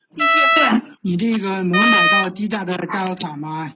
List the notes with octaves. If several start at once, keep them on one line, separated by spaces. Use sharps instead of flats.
E5
D#5